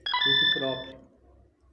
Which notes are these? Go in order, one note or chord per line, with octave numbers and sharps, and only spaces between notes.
G#6
B5
A6